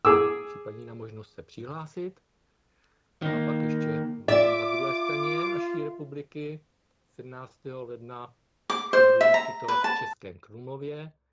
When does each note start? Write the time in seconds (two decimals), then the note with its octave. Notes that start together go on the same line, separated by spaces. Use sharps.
0.05 G#4 D6 E6
3.22 D#3 A#3
4.28 F4 D5 E5 D6 E7
8.70 D6
8.93 C5
9.21 E5
9.34 A#5
9.68 B4
9.84 A5